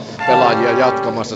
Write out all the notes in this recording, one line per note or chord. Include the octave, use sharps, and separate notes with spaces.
G3 C#4 G4 F5 A5